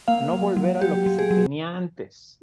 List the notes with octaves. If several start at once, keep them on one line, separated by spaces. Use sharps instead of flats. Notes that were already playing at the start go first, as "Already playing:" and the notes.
A#3 F5
F#3
F#3
F#3 G4
F#3
G#4
F#3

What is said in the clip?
no volver a lo que se tenía antes.